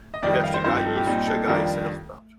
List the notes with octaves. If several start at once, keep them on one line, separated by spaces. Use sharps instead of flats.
D#5
F2 D#3 G3 D5
D#5
F5
C5
G2 F3 C4 D#4 C5
G4
A4
G4
A#2 G3 C4 D#4
A4
F2 D#3 G3 D4 F4 A#4